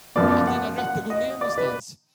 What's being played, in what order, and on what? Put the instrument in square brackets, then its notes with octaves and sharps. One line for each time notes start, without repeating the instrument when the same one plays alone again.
[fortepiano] F#2 F3 B3 D5
D5
F#5
F#5
D#5
D5
B4